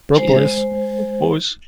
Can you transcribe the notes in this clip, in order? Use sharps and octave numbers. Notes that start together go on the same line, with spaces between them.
G#3 C5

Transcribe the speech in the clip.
Broke boys. boys.